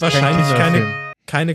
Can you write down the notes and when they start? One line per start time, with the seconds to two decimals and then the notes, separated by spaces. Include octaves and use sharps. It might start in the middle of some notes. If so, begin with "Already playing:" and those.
0.03 C#3 G#4
0.33 D#5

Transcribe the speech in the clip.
wahrscheinlich kein keine, keine